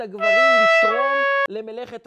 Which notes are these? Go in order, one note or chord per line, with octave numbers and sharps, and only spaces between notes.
E5
C#5